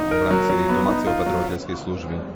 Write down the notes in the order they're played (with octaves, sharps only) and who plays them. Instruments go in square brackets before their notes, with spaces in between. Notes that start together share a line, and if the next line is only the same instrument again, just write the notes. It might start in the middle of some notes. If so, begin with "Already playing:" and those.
Already playing: [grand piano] D#4
A#4
F#3
F#3
B3
D#4
F4
F#3